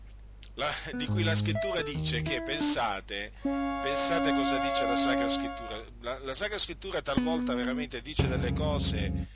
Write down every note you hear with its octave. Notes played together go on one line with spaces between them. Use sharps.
B3
G#2
E5
A4
D#2
E4
D4
C#4 C#5 F5
B3
C2 F2 C#3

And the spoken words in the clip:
la, di cui la scrittura dice che, pensate, pensate cosa dice la Sacra Scrittura, la, la Sacra Scrittura talvolta veramente dice delle cose